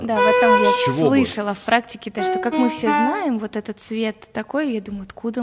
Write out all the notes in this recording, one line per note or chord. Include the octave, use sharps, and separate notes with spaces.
B4
F#4
D#4
D4